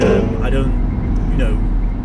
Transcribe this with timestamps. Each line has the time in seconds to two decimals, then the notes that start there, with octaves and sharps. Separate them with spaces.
0.01 G3 A3 C#4 E4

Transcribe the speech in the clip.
um, I don't, you know,